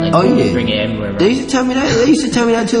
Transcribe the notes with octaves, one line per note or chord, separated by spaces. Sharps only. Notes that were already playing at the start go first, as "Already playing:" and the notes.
Already playing: E3 E4
B3 B4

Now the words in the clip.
Like, Oh yeah, bring it everywhere. They used to tell me that. They used to tell me that too.